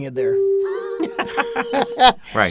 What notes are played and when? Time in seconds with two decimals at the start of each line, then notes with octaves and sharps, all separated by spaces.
0.16 G4
0.69 G4
0.76 A#4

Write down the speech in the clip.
you there. Right.